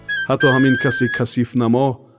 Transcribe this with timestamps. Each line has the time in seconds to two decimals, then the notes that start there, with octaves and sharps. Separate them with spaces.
0.09 G#6
0.17 G6
0.40 G6
0.52 G#6
0.65 G6
0.79 G#6
0.91 G6
1.04 G#6